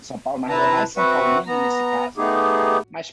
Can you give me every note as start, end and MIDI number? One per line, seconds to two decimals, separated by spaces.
0.49 0.83 48
0.49 0.83 64
0.49 0.83 71
0.49 0.83 81
0.49 0.83 82
0.97 1.38 60
0.97 1.38 66
0.97 1.38 71
0.97 1.38 76
0.97 1.38 78
1.47 2.05 59
1.47 2.05 82
2.17 2.78 57
2.17 2.78 59
2.17 2.78 63
2.17 2.78 67
2.17 2.78 68